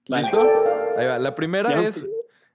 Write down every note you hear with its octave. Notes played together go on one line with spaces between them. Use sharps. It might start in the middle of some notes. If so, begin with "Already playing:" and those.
G5
A4
D5
A#4
F5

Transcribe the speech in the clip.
Vale. ¿Listo? Ahí va. La primera ya, es